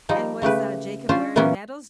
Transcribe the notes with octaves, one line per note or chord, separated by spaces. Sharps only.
F3 G3 D#4
C#3 A3 G4 B4
C#4 D4 F4 C5
A#2 E3 A#3 B3 C#4